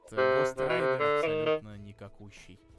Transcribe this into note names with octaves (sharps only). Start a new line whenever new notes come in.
C3
C3
B2
C3
D3
E3
D#3
D#3